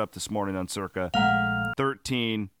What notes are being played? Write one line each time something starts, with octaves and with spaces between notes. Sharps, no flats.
A#1 G#3 A3 F5 F#5 A#5 F6 F7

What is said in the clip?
up this morning on Circa. 13.